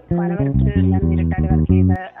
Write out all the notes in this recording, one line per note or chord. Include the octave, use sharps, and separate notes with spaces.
F3
C#3
C2
F#2
E2
D#2
D#2
F#2